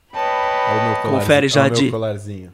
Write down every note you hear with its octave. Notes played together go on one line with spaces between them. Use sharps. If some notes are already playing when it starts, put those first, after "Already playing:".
B4 C#5 D#5 G5 A5 B5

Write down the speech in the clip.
Ó o meu colarzinho. Confere, o colarzinho.